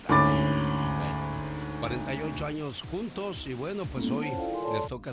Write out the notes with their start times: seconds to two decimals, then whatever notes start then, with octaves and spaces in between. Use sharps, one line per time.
0.09 D2 G#2 C#4 B5 D6 A6
3.96 G#3 A#3 B3 C#4 E4 A4
4.21 C#4 C5 C#5 F#5 A5
4.37 E4 F4 A4 D5 F5 G5
4.50 F4 G#4 A#4 G#5 C6
4.61 A4 C#5 D5 A5 C6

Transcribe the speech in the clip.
Alex. Sí, bueno. 48 años juntos y bueno, pues hoy les toca